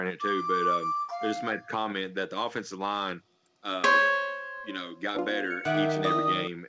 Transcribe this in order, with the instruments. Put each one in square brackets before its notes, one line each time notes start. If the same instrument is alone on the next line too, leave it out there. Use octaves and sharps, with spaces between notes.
[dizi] D6
F5
[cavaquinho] C5 C#5
[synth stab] B3 D4 F4
F6 C#7
[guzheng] D#3 [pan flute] E5 [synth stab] F#5 D6 F#6
[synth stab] E4 D5 A#6 [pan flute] D#6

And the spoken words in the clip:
in it, too, but um, I just made a comment that the offensive line, uh, you know, got better each and every game.